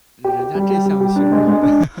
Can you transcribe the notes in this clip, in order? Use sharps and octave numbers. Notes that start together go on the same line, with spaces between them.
G4
G4
G3
G4
G3
G4
D4
G#3
G#3
D4